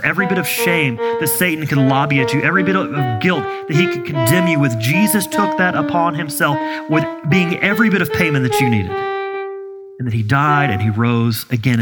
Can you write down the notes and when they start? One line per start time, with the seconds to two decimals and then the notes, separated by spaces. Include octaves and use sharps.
0.19 B3
0.58 A#3
0.98 A#3
1.76 A3
2.17 A#3
2.56 D4
2.96 F#4
3.35 G4
3.75 F4
4.14 E4
4.93 D#4
5.33 D#4
5.72 D4
6.52 D#4
6.92 E4
7.31 G4
7.71 A4
8.10 A4
8.50 G#4
8.89 G4
10.48 F#4